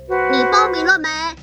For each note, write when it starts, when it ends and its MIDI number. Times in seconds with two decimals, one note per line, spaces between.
0.08 0.87 66
0.08 0.87 71
0.08 0.87 72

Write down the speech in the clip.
你报名了没？